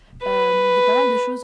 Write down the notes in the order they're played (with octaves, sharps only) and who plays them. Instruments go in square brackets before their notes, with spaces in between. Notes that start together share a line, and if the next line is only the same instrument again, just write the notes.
[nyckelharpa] B4